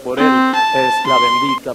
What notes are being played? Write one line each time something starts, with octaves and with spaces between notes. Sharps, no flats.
C4
A5
C6